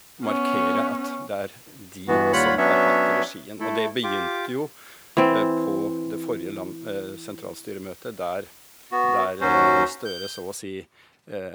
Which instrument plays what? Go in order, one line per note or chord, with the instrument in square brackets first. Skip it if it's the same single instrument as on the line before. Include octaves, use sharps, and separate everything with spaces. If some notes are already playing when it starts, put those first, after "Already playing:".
[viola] B3 C#4
[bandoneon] G2 E3 B3 F#4
D#2 G3 F4 C#5 F#5 B5
F#3 B3 C#4 D4 C#5 E5
A3 E4 A4
F4 G4 D6
[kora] E3 C4
[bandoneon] B3 F#4
D#2 F#3 C#4 F#4 C5
G6